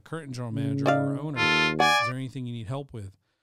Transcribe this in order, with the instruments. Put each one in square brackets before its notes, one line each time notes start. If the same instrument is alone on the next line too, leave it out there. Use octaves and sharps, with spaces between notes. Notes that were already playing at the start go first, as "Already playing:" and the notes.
[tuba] C#3
[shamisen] D#4 D5 F5
[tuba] D#2 [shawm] F4 [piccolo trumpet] A4
[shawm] D5 [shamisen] F#5 [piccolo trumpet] G#5